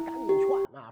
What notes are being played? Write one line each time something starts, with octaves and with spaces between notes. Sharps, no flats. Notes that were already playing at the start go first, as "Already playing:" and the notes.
Already playing: E4
G4